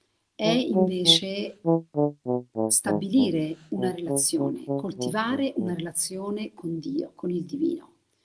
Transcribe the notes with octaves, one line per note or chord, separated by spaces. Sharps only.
E3
F#3
E3
E3
D3
B2
A2
G#2
G#2
B2
C#3
C#3
C#3
B2
G#2
A2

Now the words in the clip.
è invece stabilire una relazione, coltivare una relazione con Dio, con il divino.